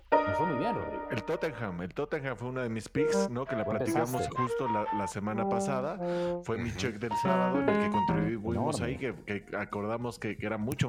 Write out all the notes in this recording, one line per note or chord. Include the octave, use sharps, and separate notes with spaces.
D4 A#4 D#5
A#4
G3
E5
E4
F5
C6
A#4
A#5
A5
G3
F3
A#5
F#3
C#4
G#3
A#5
A1